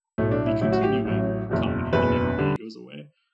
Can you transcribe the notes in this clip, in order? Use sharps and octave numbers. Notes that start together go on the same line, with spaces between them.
B1 A2 F#3 A3
D4
E4
A1 A2 F#3 E4
F#4
G4
A1 A2 F#3
F#1 E2 B2
F#1 E2 B2 B4
D3 G3